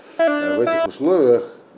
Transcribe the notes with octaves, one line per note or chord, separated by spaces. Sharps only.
E4
D4
E4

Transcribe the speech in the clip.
э, в этих условиях,